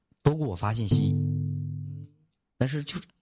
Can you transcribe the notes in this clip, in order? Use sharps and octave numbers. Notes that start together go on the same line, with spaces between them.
G#2 D3 B3